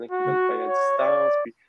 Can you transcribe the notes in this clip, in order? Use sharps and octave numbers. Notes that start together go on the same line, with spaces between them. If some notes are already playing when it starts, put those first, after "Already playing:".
F#4
C#5
D5